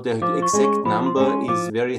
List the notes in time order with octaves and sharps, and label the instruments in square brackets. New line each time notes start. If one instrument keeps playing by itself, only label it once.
[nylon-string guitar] F3 [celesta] D6
[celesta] C#6
[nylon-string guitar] G#3 C#4
[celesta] C#6
[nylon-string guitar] F3 [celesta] B5
[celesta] C6
[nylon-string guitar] G#3 C#4
[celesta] C6
[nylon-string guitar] F3 [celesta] D6